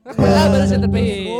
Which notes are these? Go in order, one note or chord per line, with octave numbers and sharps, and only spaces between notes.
C#2 F#2 G3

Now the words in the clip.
Iya. Ah, baru saya terpilih.